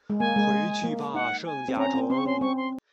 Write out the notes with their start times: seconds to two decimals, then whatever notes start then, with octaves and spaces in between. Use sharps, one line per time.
0.10 G#3
0.19 A#3 G#5
0.36 G#3
0.51 G#3
0.84 A#3
1.14 D#4 F#5
1.46 G#5
1.68 C4
1.77 C#4 A#5
1.94 C4
2.10 C4 C6
2.18 C#6
2.25 C#4 C6
2.41 C4 C#6
2.57 C6